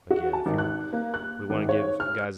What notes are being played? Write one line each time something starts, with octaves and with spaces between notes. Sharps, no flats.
F#4
A5
G#1
F#6
A#3
F#6
G#1
C#5
F6